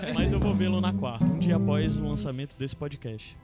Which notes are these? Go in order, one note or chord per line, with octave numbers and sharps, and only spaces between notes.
D1 C2 D3 A3
G2 G3 G#3
E3 F#3 B3
A2 F3 G3
A2 G3
A#1 G#3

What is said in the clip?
Mas eu vou vê-lo na quarta, um dia após o lançamento desse podcast.